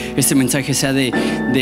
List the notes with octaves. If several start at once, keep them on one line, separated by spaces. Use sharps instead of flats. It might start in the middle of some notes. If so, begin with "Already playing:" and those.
Already playing: E2 B2 A3
D#3 F#3 A3 C#4 A6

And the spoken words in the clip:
este mensaje sea de,